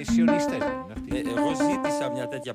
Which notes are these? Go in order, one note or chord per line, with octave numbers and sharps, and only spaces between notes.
A#3
D4
C4
D4
C4
C4
D4
C4
D4
C4
D4
C4
D4